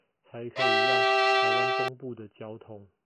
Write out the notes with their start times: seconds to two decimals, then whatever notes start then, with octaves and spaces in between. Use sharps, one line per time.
0.57 G4 E5